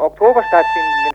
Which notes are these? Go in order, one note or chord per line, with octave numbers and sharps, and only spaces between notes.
A5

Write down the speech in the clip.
Oktober stattfindenden